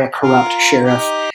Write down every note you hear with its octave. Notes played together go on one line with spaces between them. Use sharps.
F4 A#4
D#4 G4